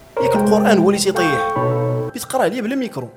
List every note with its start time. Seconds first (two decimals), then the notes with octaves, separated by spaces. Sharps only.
0.17 A#4 C5 C#5 A#5
0.34 G#3 G5
1.15 A4 F5 G5 C#6 G6
1.56 B2 D#4 A4 C#5 B5